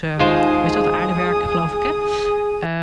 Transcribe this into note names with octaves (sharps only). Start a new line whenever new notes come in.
D#2 G#3 F4 G#4 C5 D#6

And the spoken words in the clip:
hoe is dat, aardewerk geloof ik hè?